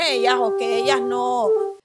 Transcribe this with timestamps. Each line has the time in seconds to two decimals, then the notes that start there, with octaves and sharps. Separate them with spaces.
0.08 G4
1.42 A4
1.56 G4